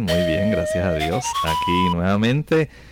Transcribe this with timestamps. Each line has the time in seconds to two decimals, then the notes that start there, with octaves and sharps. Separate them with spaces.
0.08 D#5
1.00 F5
1.11 F#5
1.23 A#5
1.34 C#6
1.46 B5